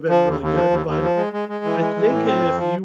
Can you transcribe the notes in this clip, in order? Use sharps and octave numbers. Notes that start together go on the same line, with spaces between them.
F3
D#2
D#2
F3
D#2
D#2
F3
G#3
G#3
G#3
E3
G#3
E3
A2
C4
F2
F3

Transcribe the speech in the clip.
been really good, but I think if you